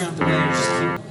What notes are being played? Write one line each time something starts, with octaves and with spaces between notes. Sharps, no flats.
F2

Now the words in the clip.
out the way to just keep